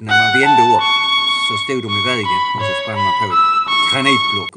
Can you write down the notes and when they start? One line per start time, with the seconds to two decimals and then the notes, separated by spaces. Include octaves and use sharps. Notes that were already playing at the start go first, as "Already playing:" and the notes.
0.10 F#5
0.46 A5
0.82 C#6
1.90 C#6
2.26 B5
2.61 C#5
2.97 B5
3.33 E6
3.69 C#6
4.04 C#6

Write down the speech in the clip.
när man vände upp så stod de i vägen och så sprang man på ett granitblock